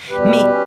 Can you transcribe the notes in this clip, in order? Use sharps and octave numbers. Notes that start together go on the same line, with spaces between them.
E2 B2 G3 G4 B4
C#4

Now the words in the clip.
Mais